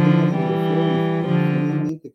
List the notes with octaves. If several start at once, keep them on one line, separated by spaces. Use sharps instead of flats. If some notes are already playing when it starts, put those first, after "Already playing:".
Already playing: D3 F3
E3 G3
D3 F3